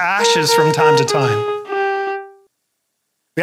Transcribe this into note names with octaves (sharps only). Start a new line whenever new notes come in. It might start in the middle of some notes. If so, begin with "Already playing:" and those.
A#4
A#4
A#4
G#4
G4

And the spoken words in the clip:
ashes from time to time? We